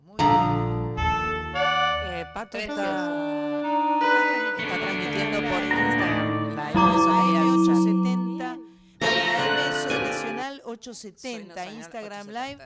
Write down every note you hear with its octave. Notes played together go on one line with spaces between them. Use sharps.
A#1 D3 F3 G3 A#5
D#2 A4
D5 F#5
D4
D#4
B4
A3 D4
A#2 B3 A#5
A2 D#4 D5
F#3 E4 A#5 D6
F3 A3 A#5 A#6
D3 C4 F#6
G4 D5 G#5